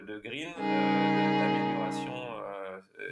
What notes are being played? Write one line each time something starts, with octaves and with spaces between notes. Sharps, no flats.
C#3 G3 C#4 D#4 G#4 A#4